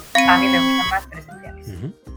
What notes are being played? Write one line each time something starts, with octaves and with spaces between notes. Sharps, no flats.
C4 F5 B5 C#6 G#6 D#7